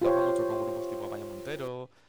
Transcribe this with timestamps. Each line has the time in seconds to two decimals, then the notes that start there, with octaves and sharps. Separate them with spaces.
0.02 F4 G4 C5 C#5